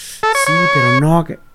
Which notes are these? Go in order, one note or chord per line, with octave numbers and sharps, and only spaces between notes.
A4
C#5
C#5